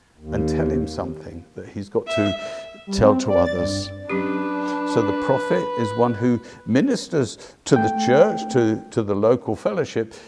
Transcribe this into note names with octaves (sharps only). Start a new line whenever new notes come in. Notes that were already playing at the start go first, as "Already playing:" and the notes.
D#2
E5
G3
C4
D5
A6
G2
F#3 C#4 D4 G4 B4
A3 G5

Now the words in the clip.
and tell him something that he's got to tell to others. So the prophet is one who ministers to the church, to, to the local fellowship,